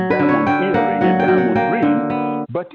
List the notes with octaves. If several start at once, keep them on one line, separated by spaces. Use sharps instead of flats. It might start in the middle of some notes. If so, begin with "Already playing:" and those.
Already playing: F#3
B4
D3
C#5
D3 G5
A#3 F#5
F#3 F#5
G5
F#3
F#5
A#3 G5
D3
B3